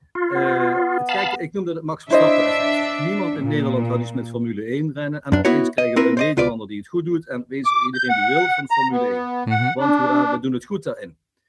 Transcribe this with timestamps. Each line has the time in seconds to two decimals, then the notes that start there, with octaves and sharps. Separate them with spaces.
0.15 F4
0.35 B3
1.09 F5 A5 B5
2.10 D4 E4 C5 D#5 E5
3.40 A#2
5.32 F#2 D4
5.45 B3 E4 F#4 C#5
5.78 D#5
5.96 C4 E4 A#4 B4
6.17 C5 D5 D#5
6.37 C#2 F4 B4 D5
7.65 D6
7.94 G6
8.09 F#5
8.71 A#5
8.91 B3
9.50 F#5
9.79 D4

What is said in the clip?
eh, het gekke, ik noemde het Max Verstappen effect. Niemand in Nederland had iets met Formule 1 rennen. En opeens krijgen we een Nederlander die het goed doet. En opeens iedereen de wild van Formule 1. Mhm. Want hoera, we doen het goed daarin.